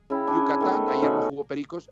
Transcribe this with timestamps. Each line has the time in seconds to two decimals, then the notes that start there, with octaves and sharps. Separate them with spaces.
0.10 C#3 E4 G5
0.27 D4 G#4 G#5
0.60 D#3 A3 B3
0.88 C5 E5 F#5
1.02 B2 C#4 D#4